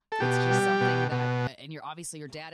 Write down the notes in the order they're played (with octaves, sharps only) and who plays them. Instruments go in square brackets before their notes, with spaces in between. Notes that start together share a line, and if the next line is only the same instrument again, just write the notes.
[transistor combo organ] A4
B2 G4
G3
B2
B2